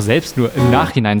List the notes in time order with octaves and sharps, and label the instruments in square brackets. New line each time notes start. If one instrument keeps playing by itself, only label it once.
[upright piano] F1 [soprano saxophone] C#4 [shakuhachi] F#4